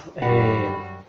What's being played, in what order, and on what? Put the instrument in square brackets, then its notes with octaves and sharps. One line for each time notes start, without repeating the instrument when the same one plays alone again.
[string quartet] F#2 G3 F#4 [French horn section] D3 D#3 G4 [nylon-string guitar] F#5 [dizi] B5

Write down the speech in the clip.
eh,